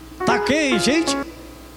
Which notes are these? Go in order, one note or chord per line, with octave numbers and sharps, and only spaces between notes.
F#4
G#4
F4
C#4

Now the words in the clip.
Tá ok, gente?